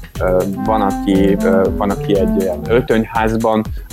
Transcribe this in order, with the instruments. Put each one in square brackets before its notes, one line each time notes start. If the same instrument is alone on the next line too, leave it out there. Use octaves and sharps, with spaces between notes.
[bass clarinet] C3
C4
F3
A3
E2
D3
A3
D2
D#3